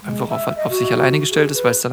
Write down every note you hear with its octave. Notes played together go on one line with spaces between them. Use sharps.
G#3
E5
D#5
F#4
G#4
B4